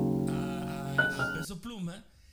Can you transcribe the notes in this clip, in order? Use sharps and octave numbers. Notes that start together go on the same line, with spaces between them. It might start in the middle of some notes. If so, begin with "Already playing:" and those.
Already playing: D#2 C#3 F#3
F#6
F6